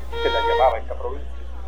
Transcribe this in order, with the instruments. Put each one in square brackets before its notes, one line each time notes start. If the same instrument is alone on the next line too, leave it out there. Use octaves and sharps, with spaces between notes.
[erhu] A#4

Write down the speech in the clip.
se la llamaba esta provincia.